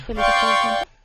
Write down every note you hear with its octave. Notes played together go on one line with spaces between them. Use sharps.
D5 F5 G5 C6 C#6